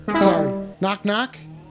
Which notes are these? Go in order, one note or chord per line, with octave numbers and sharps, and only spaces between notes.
G#3
E4
G3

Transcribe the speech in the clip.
Sorry. Knock, knock?